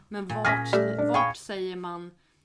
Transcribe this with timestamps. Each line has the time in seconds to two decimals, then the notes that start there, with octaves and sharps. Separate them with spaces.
0.30 A#2
0.45 A#2 C#4 G#4 F6 A#6 B6
0.73 G3 A3
0.98 D4
1.14 G#4 C#5 F5 G5 B5 C#6